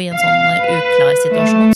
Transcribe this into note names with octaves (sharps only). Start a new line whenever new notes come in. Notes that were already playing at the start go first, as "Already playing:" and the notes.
F5
B4
A3